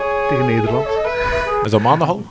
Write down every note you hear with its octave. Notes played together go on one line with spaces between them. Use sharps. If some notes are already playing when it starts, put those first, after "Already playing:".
Already playing: G#4 C#5
A4 E5
E5
C#5
D#5
B4 E5
E5
G#4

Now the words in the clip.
tegen Nederland. Is dat maandag al?